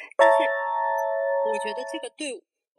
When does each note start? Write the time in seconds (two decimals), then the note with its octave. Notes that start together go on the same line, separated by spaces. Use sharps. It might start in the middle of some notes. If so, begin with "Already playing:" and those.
0.19 C#5 E5 A5 A#5 A6